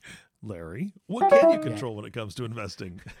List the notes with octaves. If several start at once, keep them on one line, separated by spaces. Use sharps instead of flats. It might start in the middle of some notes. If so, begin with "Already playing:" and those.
G4
C#5
E4
D#4